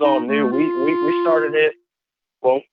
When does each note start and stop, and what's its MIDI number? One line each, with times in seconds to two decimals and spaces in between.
0.04 0.20 63
0.27 0.51 57
0.52 1.79 65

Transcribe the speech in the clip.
all new. We we we started it. Well,